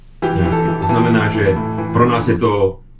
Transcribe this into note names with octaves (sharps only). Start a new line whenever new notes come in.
E3 G4
E3
A4
E3
A5
E3
A2
E3
A2
E3
D3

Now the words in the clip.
Nějaký. To znamená, že pro nás je to,